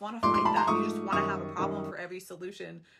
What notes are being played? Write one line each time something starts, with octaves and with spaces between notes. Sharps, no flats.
G#2 F3 A3 C6 D6
C6 D6
A5 B5
A#5 C6
G#2 F3 A3 C#6 D#6
F#2 D#3 G3 C#6 D#6
F#2 D#3 G3